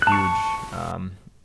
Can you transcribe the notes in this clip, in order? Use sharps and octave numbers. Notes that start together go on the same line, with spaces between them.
A5 C#6 F#6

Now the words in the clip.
huge, um,